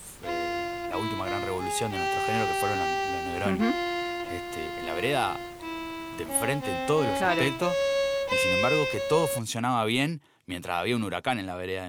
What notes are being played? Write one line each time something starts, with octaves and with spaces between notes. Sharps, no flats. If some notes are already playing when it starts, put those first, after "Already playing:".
F4
E4
F4
G#4
G4
F4
F4
E4
C#4
C4
C#4
E4
C#5
C5
C#5